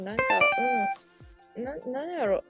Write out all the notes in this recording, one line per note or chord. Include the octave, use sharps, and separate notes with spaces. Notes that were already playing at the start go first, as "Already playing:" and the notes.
C5
A5
D5
G5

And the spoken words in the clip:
なんか、うん。な、なんやろ。